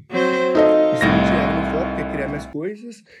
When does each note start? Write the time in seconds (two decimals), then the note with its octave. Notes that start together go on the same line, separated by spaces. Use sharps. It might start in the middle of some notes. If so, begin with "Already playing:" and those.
0.11 F#3 C4 C5
0.55 D#4 F4 A4 D#5
1.01 C2 A2 A#6